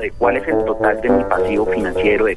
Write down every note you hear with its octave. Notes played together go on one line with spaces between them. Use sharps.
G2
A2
A2
G2
F#2
F#2
F#2